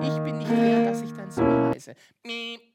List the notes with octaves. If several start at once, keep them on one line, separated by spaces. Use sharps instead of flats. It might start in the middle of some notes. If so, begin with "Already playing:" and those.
Already playing: D#3 A#3 D#4
A#3
B2 A#3 C#4 E4